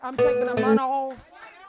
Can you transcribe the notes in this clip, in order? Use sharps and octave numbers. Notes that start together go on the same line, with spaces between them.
B3
A3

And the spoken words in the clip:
I'm taking a month off.